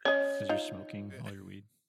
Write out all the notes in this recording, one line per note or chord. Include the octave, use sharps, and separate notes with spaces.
C#4 C#5 D#5
D#4 F4